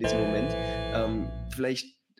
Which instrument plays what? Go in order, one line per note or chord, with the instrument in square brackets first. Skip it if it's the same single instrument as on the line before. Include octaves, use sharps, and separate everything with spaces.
[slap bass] A#1 A2 F3 [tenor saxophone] E3 [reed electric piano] A4 C5